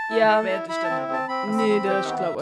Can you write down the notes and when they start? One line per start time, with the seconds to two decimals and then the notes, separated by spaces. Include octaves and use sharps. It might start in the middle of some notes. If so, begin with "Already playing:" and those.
Already playing: A5
0.10 E4
0.30 A4
0.49 E4
0.69 E4 B5
0.84 A5
0.89 C4
1.08 C4 A5
1.28 C4 B5
1.48 C4
1.58 B5
1.69 C4
1.87 G4 G5
2.07 B3
2.18 E5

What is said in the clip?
Ja. Und Bad ist der nicht. Also Nee, der er ist, gar glaub, nicht.